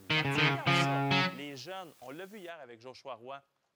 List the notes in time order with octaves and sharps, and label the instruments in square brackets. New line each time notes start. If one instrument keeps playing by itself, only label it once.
[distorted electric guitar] D#3
[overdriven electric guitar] C#3
[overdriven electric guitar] D3 [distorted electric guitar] D#3
[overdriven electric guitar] C#3
[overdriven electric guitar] C#3 [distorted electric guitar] F3
[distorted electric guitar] F#3